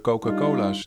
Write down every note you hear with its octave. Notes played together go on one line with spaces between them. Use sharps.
G3 D4 D#4 F4